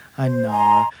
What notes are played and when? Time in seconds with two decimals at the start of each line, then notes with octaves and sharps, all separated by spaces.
0.22 C5
0.49 D#5 G#5 A#5 C6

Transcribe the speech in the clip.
I know.